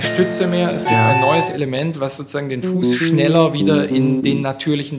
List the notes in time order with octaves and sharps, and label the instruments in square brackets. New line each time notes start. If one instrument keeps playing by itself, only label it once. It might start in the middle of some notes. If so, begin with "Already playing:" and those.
[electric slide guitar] A3 F4 D#5
[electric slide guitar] F#4 C#5 F#5 [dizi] A5
[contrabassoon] F#3
B2
E3
G2
C3
A#1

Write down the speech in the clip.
Stütze mehr, es gibt ja. ein neues Element, was sozusagen den Fuß schneller wieder in den natürlichen